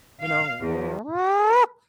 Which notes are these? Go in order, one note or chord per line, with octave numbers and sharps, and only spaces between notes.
F5
E2